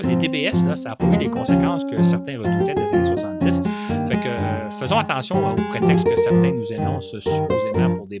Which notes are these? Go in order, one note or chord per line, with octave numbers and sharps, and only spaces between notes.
G#2 F3 C4
G#2 F3
D#2 C#3 F3 A#3
G#3
A#3
C4
D#2 C#3 F3 C#4
G#2 F3
G#2 F3 F4
G4
G#4
F2 C#3 F3 F4
D#4
F2 C#3 F3 C#4
G#3
G2 D#3 A#3
G#3
G2 D#3
G#2 D#3
G#2 D#3 G3
G#3
G#2 F3 G4
G#4
A#4
A#4
G#2 F3
G2 D#3
G2 D#3 A#4
C5
G2 F3 A#4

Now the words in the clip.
Les DBS, là, ça n'a pas eu les conséquences que certains redoutaient des années 70. Fait que euh, faisons attention au prétexte que certains nous énoncent supposément pour des